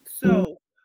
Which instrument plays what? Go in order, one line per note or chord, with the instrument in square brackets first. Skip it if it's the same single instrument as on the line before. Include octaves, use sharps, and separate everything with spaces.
[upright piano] F#3